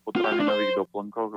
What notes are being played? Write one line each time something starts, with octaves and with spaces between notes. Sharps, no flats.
F4
G4
F4
D4
C5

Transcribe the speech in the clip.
potravinových doplnkoch,